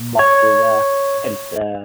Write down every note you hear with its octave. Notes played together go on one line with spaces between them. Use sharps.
C#5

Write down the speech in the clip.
massive helse,